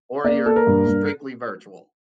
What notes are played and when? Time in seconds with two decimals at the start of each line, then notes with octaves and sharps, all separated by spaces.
0.24 A#3 D5
0.46 A#3 A4
0.56 A#4
0.67 G2
0.87 G2